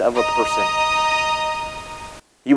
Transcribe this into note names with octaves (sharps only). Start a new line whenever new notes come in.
D#5 A#5 D#6